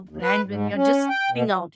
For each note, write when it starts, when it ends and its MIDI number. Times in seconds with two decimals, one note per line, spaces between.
0.09 0.18 39
0.22 0.41 71
0.46 0.68 44
0.75 1.09 61
1.09 1.30 79
1.31 1.43 47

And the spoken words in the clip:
brand, when you're just sitting out,